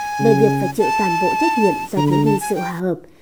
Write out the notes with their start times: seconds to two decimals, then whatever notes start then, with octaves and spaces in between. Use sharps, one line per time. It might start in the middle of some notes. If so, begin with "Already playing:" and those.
Already playing: G#5
0.20 C#3
0.79 A5
1.96 D3 A#5
2.07 B5
2.11 A#5
2.26 A5
2.41 G#5
2.55 G5